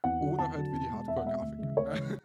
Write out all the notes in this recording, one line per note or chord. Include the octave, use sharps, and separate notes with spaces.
E2 F#5
D3 F#3
E2 A5
D3 F#3
E2
B2 G#3
E2 E5
F#5
B2 G#3 E5
D2
C#3 E3 G#3
D2 C#5
C#3 E3 G#3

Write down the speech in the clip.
oder halt für die Hardcore-Grafiker.